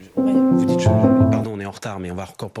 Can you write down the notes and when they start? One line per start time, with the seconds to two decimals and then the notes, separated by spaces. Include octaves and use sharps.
0.17 C4
0.34 C4
0.51 F3
0.68 F3
0.86 A2
1.03 C4
1.20 A2